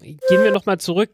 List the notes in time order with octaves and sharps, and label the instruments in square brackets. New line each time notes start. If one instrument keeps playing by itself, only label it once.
[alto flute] C5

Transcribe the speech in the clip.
gehen wir nochmal zurück.